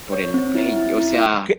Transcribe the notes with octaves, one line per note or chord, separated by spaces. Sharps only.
C#5
C4
E4
E4
E4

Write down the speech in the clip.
por el Play. O sea,